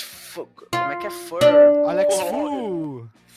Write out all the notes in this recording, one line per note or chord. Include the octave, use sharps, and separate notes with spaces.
F4
D4